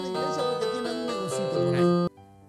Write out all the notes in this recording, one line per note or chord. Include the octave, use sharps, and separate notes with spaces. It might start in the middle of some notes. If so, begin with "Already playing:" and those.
Already playing: F#3
D#3
B3
A3
E3
D4
C3
F2
F3